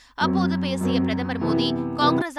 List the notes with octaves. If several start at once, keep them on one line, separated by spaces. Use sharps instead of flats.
F#2 F#3 C4
F#2 F#3 C4
C3 E3 B3
C3 E3 B3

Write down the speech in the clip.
அப்போது பேசிய பிரதமர் மோடி காங்கிரஸ்